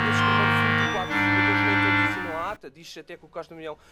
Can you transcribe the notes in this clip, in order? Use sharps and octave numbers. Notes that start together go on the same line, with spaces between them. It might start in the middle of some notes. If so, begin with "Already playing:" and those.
Already playing: G#2 D#3 A#3
C6
D6
G#2 G3 D4